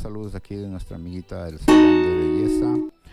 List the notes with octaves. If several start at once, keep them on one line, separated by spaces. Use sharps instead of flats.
D#4 F#4 A5